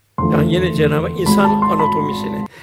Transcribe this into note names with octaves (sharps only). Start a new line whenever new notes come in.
F1 E2 D3 F3 A3 C6
G#1 G#2 G#3 B5
A5
C6
B5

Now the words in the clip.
Yani yine Cenab-ı insan anatomisini,